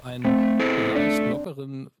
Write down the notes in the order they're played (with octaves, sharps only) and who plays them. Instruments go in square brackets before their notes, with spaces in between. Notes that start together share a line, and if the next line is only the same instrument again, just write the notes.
[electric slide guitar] A3 [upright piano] C4
[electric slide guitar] E4 A4 C5
[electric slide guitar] A3 [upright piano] D4